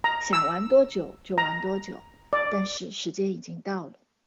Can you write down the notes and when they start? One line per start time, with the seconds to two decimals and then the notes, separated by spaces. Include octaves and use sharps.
0.04 A#5
0.33 E6
1.38 A#5
2.33 D5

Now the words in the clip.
想玩多久就玩多久，但是时间已经到了。”